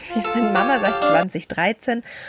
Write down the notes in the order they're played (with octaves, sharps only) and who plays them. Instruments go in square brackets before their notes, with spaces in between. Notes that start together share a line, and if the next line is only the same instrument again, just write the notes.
[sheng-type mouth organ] F4
[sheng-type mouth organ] F4 [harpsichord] A4
[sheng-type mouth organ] F4
[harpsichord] G4 [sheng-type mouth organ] C#5
[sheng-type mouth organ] A5
[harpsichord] G4 [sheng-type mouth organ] F5
[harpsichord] D4 [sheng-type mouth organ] F5